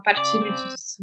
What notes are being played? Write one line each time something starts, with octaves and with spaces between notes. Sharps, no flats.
C#3 D5
C4